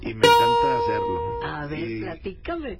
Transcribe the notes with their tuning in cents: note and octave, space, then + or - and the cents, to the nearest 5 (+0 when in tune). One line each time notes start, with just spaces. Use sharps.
A#4 +20